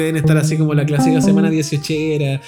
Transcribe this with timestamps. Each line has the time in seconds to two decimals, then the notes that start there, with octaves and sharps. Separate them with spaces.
0.24 D#3
0.99 C4
1.23 G3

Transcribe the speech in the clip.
deben estar así como la clásica semana 18 era.